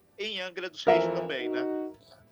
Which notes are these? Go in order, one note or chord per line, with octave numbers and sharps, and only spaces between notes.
F2 E3 F3 A#4 E5
D#4 F#4